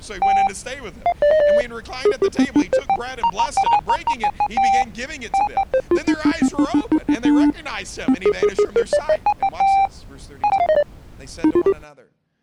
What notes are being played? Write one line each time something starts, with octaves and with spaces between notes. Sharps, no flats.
G5
F5
D5
D#5
D5
G#4
G4
C4
D4
C5
G5
A#5
A#5
G5
A#5
G#5
A#5
A#5
G#5
G#5
G5
G5
G#5
G5
C5
F4
D#4
D4
C4
D4
D4
D#4
D4
D4
C4
G#4
G#4
G#4
A#4
D5
D#5
G#5
G5
G5
G#5
G5
F5
D#5
D5
D#4
F4
G4